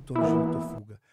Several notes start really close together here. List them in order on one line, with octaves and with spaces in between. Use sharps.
E4 A#3 E3 B3